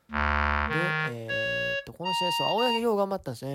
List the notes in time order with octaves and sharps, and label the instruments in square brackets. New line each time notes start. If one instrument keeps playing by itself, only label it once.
[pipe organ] D2
D#3
C#5
A#5
A#5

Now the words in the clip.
で、えー、っと、この試合、そう、青柳よう頑張ったんですね。